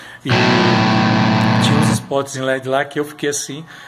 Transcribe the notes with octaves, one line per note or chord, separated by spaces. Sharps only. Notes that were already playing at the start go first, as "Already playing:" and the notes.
B1 A2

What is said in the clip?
E tinha uns spots em LED lá que eu fiquei assim,